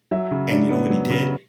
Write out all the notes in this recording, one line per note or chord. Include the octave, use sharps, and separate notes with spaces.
F#3 E5
C#3
D4
B3
F#3
C#3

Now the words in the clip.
And you know what he did?